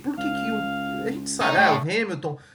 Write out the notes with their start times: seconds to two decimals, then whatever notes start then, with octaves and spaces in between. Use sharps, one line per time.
0.18 C#2 F5
1.41 A3 D#4
1.58 A2 G#3 A3 G5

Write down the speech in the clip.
Por que, que um. A gente sabe, ah, o Hamilton,